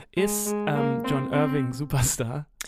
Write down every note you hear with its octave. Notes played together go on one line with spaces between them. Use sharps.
G#3
G#3
A#3
C4
C4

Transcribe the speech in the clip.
Ist ähm, John Irving Superstar?